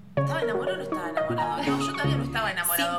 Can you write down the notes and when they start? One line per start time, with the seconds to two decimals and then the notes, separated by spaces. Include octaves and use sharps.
0.17 C#3 C#5
0.42 A#4
0.55 F#3
0.67 C#5
0.92 D#4 C#5
1.17 D#5
1.30 A#2
1.38 A#5
1.42 G#5
1.67 C#3 C#6
1.81 D#6
1.94 C#6
2.04 C#2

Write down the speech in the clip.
¿estaba enamorado o no estaba enamorado? No, yo todavía no estaba enamorado.